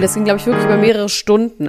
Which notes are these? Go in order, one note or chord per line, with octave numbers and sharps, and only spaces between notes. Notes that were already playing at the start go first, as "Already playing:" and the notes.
Already playing: D3 G#3
D#3 G3 A#3 G#4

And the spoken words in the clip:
Das ging, glaube ich, wirklich über mehrere Stunden.